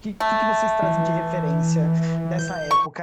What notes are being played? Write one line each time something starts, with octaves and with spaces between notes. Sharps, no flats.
A3
E3
G6
C#6